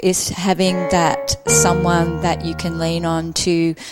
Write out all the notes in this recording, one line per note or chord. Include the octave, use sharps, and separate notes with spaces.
D3 C#4
D#2 A#4 D7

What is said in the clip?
Is having that someone that you can lean on to